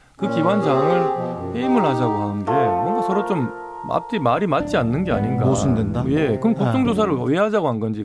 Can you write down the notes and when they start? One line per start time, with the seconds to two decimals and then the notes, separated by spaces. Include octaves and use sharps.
0.20 A#2 C#4
0.61 C4 G4 G#4
1.15 B2 F3
1.35 F#2
1.61 D#4 G4
2.47 F3 A3
3.11 A#4
4.60 D1 D4
5.11 A1 G#2 B3
5.54 E1 A1 G2
6.16 C3
6.85 F#2 D3 F#3